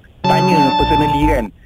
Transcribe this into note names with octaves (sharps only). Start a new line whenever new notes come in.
C#3 F#3 A5
F#3 D4
A#1
G#1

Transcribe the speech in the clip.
tanya personally kan